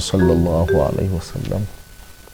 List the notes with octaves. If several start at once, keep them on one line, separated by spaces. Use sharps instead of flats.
F#2 C#3 E3 F#4 G#6
G4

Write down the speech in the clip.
salllahu alaihi wasallam.